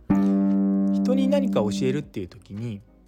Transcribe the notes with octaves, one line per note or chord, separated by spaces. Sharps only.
G3 D4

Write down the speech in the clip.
人に何か教えるっていう時に